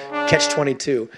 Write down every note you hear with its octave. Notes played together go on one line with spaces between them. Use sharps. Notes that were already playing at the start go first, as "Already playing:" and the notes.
Already playing: C#3
D4
F#3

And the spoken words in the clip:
catch 22.